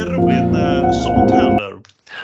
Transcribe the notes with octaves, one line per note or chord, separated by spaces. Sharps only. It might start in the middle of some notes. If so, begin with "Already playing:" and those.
Already playing: F2
A#2 F5
C2
A#2 F#5
F5
C2 F#5
F#5